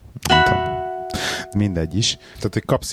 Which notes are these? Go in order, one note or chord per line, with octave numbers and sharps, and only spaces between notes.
F#4 E5 F#5 B5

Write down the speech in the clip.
Nem tudom. Mindegy is. Tehát, hogy kapsz